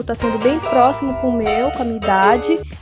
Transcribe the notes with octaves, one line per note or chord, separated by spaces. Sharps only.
D#3 A#4 C5
D3 A#3 D4 F#4
G4 A#4 B4 E5
A4 D#5 F5 F#5
D#4 A4 C#5 F5
D4 G#4 F#5